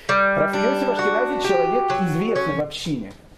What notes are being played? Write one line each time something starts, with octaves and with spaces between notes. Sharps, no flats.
G3
D4
F#4
G4
F#3
C#4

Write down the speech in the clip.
Раф Йосиф Ашкенази человек известный в общине.